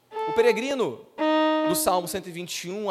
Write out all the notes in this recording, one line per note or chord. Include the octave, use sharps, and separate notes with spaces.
A4
D#4